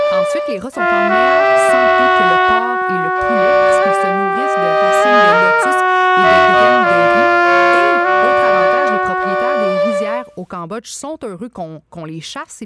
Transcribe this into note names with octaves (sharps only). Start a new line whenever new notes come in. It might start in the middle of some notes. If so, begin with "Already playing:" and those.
Already playing: D5
F4 E5
F#4
G4
F#4
F#4
D5
G4
D#5
G#4
A#4
F#4
E5
D#5
F4 D5
C#5
F#4 D5
D5